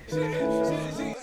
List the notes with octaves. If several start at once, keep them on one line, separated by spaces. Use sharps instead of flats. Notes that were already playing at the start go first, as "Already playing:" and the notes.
D#3 B4
A4
B4
A3 C#4 E4
D#3 D#5
A3 C#4